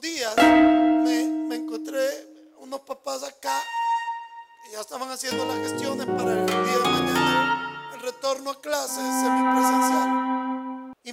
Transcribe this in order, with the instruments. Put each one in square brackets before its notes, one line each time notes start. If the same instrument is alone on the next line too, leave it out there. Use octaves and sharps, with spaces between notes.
[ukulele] D#4 E5 F5
[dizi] A#5
[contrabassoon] G#2 [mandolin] A#4
[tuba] B2
[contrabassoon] G#2 [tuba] F#3 [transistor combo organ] F#4
[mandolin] A3 A#3
[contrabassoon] F2 [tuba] D3 [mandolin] C#5 G#5 D#6
[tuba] D3 [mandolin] A4 [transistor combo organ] A#5 F6
[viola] C4 B5